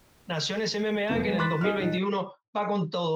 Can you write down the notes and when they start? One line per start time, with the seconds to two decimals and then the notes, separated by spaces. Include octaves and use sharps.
1.08 F1 B3 E7
1.24 G3 G#3 B4
1.38 B5 C6 D6 F#6 A6 B6
1.61 G#4 D#5 F6
1.80 D#1 D#4